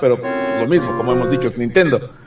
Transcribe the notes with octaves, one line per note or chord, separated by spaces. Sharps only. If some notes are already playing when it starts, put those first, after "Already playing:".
F#2 A2 C4 C#4 F4 C#5
G2 C#3 A#3 F4
F3 F#4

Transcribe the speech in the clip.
pero pues, lo mismo, como hemos dicho, es Nintendo.